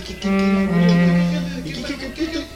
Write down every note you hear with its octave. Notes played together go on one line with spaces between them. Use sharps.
G3
F3